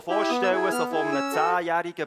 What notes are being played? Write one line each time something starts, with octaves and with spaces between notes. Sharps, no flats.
E4 G4
B3 D#6
E6
E4 G#4
B3 F6
E4 G#4
C#4 E6
F#4 A4